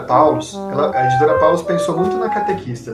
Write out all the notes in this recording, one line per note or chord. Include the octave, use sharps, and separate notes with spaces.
D#4
G3
G5
C5
D5
F#4
G#5